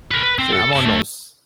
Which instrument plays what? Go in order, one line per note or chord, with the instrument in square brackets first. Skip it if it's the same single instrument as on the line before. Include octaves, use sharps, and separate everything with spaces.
[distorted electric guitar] A#4 B4
B4
C4
A4
C#5 A5
A3 D4